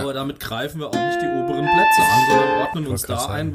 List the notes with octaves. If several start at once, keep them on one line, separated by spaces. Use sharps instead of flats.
F4
A5
D3
D3 G#4 C5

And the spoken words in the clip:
Aber damit greifen wir auch nicht die oberen Plätze an, sondern ordnen uns da ein,